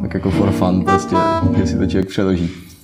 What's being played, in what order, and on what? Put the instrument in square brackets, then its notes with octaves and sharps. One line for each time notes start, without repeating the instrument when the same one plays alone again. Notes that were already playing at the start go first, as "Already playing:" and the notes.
Already playing: [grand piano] E2
E3 A#3 D4
[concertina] G4
E4
[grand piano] E2 B2 A#3 C#4